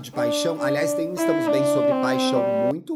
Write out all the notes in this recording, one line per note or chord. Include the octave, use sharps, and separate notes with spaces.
D4
D4
E4
D4
C4
G3